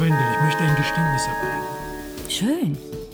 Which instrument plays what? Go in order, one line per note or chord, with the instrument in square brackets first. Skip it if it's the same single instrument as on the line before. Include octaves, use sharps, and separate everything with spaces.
[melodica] D#4 G#5 A#5